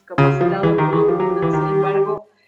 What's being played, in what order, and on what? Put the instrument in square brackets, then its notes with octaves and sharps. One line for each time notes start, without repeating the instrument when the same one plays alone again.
[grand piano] C#3 [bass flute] F4
[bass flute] F#4
[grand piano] F3
[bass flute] G4
[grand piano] E3 [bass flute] G#4
[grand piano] D#3 [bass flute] G4
[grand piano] E3 [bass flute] G#4
[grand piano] F3 [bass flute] G4
[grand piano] F#3
F3
E3
D#3